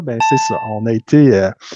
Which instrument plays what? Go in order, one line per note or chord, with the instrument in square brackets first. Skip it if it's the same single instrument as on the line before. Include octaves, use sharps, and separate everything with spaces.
[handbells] A5